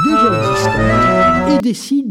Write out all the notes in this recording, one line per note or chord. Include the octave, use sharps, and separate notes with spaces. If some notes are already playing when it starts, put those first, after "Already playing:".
Already playing: E6
A3
A2
E6
G3 D#6
A5
A2
A5
A2
D#5
B2 E5
F#3
E2
F#3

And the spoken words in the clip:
déjà existante et décide